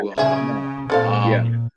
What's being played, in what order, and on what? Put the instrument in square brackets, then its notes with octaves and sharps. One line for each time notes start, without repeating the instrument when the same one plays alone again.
[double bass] C#3 [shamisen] G#4 E5
[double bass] A#2 [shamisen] C4 A4 F5